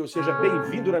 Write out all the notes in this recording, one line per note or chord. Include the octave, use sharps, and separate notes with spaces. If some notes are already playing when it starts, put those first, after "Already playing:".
C#3 C#4
A3 C4
C#3 F4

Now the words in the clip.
eu seja bem-vindo na